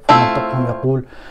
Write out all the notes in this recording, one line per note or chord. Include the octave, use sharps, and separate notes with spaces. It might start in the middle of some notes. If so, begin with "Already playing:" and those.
A3 C4 E4 F4